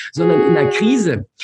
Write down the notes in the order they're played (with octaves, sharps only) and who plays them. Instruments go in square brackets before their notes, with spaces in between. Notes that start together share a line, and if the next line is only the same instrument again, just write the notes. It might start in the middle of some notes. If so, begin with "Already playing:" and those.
[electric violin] F#4 G#4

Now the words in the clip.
Sondern in der Krise